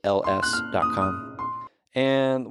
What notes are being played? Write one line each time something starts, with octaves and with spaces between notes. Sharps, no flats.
C6
F#6
F6
D#6
D#6
C6